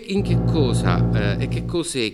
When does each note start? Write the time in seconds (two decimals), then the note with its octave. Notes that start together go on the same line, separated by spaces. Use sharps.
0.18 A#1 B2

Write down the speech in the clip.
in che cosa eh, e che cos'è